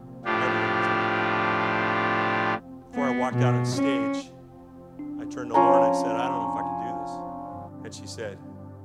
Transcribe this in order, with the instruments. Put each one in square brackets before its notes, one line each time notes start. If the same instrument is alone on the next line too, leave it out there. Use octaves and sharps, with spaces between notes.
[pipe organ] A2 F3 D4 F4 G4
[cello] B3
B2
C#4
[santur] F3 C#4 A#5